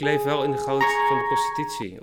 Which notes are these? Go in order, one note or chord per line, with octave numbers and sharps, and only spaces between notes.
G#4
A#5 C#6 G#6